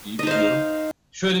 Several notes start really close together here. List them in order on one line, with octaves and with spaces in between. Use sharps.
D#5 D#4 C5 F5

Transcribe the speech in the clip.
iyi biliyorum. Şöyle